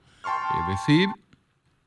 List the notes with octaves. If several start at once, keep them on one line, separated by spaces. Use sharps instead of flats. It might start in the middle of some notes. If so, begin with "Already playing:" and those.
G5 A5 C6 C#6 F6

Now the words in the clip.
Es decir,